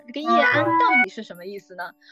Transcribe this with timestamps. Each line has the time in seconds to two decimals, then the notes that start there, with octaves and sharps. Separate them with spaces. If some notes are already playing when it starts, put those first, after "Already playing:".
0.24 A#3
0.39 B4
0.53 A#2
0.65 E4
0.88 F#5